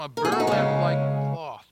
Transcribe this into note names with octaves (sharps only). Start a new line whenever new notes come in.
A#4
G#4
F#4
D#4
C#3 G#3 C#4